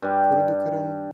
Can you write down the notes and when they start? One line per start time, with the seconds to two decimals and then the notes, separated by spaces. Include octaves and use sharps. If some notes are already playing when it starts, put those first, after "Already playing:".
0.02 G2 G3